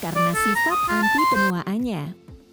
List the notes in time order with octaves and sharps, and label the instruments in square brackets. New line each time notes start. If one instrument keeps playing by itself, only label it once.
[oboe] D5
A4
A#5
D#6
F4
A5
C6
C5